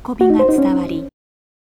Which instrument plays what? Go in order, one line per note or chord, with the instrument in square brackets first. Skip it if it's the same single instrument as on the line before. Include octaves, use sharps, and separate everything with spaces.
[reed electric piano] F#4
D#4
C5
D#4
C#4